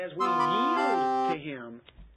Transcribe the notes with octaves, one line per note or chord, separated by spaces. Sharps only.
B3 F4 C6 E6
B5 D6
C4 G4 F5 A5